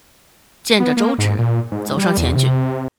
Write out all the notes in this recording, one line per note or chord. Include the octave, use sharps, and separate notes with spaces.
B3
A#3
G#2
A#2
G#2
G3
E2
C3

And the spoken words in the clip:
见着周芷，走上前去，